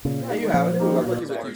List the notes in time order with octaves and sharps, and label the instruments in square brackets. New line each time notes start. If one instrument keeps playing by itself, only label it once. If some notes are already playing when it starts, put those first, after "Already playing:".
[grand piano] A#2 [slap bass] C#3
[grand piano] G3 A#3 D#4 G4
[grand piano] A#2 [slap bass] F3
[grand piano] G3 A#3 D#4 G4
A#2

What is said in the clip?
No, you have. I think we I've worked worked with with that you.